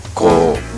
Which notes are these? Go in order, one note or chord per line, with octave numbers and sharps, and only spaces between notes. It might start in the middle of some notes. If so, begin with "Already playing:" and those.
A2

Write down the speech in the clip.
こ